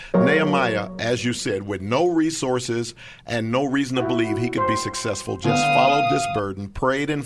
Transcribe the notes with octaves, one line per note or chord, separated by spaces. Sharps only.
F#3 A#4 C#5
E4 F#4
C5
D3 B3 F5 D#6